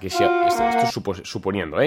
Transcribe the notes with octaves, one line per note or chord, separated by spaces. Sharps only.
F4 F#4
A#3 F#5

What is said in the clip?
Que si, esto, es suponiendo, ¿eh?